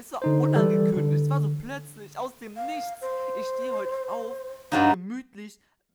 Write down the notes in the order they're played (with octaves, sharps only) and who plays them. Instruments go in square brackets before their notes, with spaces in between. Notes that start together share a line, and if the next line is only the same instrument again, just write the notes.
[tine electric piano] D3 D#4 C5
E3 G3 A4
D3
[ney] F5
C5
[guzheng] G2 F#3 D#4 [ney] F5